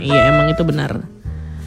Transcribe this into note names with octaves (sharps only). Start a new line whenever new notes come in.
E5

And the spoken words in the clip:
Iya emang itu benar.